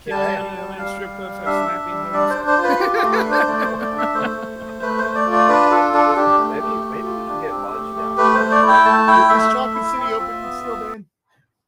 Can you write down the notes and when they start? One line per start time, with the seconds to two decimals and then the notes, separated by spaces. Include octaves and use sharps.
0.11 G3 A5
0.34 G3
0.56 G3
0.78 G3 F5
1.01 G3
1.24 G3
1.46 D4 E5
1.69 D4
1.91 G3
2.13 D4 D5
2.30 C5
2.35 D4
2.47 C5
2.58 F4
2.64 B4
2.80 F4 G4
2.97 G4
3.03 A3
3.14 B4
3.25 D4
3.31 C5
3.48 A3 D5
3.64 C5
3.70 A3
3.81 D5
3.92 D4
3.98 E5
4.14 A3 C5
4.37 A3
4.59 A3
4.82 A3 B4
4.98 C5
5.04 A3
5.15 D5
5.27 F4
5.32 D5
5.49 D4 B4
5.71 F4 A4
5.94 D4 A4
6.09 A4
6.16 D4 G4
6.38 A3
6.61 A3
6.84 A3
7.06 F4
7.29 D4
7.51 C4
7.73 A3
7.96 A3
8.18 A3 B4
8.35 C5
8.40 A3
8.51 D5
8.63 E4
8.68 G5
8.85 A3 A5
9.07 E4 G5
9.29 A3 E5
9.52 A3
9.74 E4
9.97 C4
10.19 F4
10.42 B3
10.64 F4